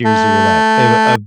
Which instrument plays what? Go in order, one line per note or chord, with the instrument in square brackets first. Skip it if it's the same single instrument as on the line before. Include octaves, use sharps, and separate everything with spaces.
[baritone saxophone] A3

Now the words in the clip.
years of your life of, of